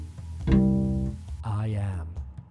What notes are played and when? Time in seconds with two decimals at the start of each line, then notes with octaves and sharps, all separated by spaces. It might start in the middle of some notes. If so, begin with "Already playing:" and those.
0.47 C2 G3